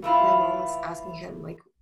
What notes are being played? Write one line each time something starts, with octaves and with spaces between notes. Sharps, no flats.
E3 A3 E4 F4